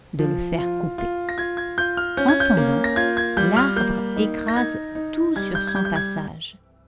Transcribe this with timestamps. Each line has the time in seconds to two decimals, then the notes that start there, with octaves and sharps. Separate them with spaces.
0.19 F3
0.58 F4
0.98 F4
1.29 A#6
1.38 F4 G#6
1.57 G#6
1.78 F4 G6
1.97 F6
2.17 C#4 G6
2.28 G#6
2.40 G6
2.57 A#3
2.84 A#6
2.96 F4 G#6
3.17 G#6
3.37 G3 G6
3.56 F6
3.76 A#3 G6
4.16 D#4
4.48 A#6
4.56 D#4 G#6
4.95 D#4
5.36 G3 G#6
5.55 G6
5.67 G#6
5.75 G3 G6
5.85 G6
5.96 G#6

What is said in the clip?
de le faire couper. En tombant, l'arbre écrase tout sur son passage,